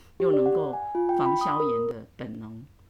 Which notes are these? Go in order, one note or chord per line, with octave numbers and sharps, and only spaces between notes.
G4
D5
F#5
G#5
F4
G5
B5
D#6
A#4